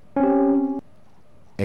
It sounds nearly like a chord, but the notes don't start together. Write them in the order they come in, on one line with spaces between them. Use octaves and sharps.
C#4 C4 G4